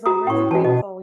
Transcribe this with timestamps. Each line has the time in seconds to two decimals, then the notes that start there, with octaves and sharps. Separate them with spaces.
0.06 F#4 A#5 D#6
0.27 A2 G5 C#6
0.51 E3 F#4 A5
0.65 B2 D#5